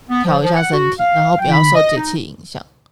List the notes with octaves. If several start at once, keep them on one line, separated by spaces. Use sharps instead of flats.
B3
F3
F3
F#5
F#4
F5
G5
B5
D#5
D#4